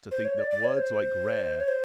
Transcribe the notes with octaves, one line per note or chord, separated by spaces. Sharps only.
C5
C#5
D5
D5
C#5
C5
C#5
C5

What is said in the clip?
to think that words like rare